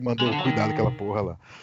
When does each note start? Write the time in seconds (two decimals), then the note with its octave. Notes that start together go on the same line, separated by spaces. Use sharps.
0.20 G#3
0.26 C3
0.32 D3
0.39 F#3
0.45 D#3